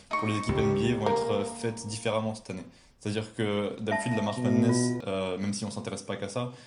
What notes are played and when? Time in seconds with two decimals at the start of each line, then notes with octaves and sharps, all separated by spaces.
0.11 D#4 C#6
0.49 C#2 G4
1.06 A#3
3.91 E5 A5
4.37 B2
4.69 F4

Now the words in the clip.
pour les équipes NBA vont être faites différemment cette année. C'est-à-dire que d'habitude la March Madness, euh, même si on s'intéresse pas qu'à ça,